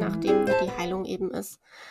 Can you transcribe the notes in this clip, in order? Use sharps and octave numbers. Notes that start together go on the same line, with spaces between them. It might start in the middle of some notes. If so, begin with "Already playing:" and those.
E3
C4 D4 G#4
C5 E5 G#5 A5
B3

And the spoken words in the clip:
nachdem, wie die Heilung eben ist.